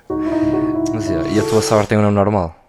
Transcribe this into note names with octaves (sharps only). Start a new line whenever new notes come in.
C#2 D#4 F#4
E4
D#4
C#2
D#4 F#4
C#3 E4
C#3 E4
E3 F#4 A4